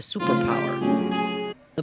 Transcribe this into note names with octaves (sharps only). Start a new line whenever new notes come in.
C#3 F3 A3 C4 F4
G4
F#3 A3 C#4 F#4 G#4
G#4